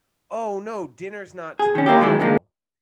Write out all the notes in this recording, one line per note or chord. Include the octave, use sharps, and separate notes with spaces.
G#4
D#3 C#4
A#3 E4 G4
F#2 D#3 F#3 G#3 E4
C#2 D3 D#3 F3 G#3 A#3